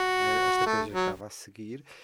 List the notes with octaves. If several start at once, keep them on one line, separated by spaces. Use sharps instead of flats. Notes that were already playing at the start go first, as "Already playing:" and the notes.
Already playing: F#4
A3
F#3